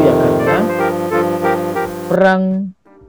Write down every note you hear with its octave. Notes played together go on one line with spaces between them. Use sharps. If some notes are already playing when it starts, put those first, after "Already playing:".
Already playing: F2 C3 D#3
D5
G2 F3 A4 C5
C5
G4 A#4
G2 F3 F4 A4
G4 A#4
G2 F3 G4 A#4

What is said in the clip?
Ya karena perang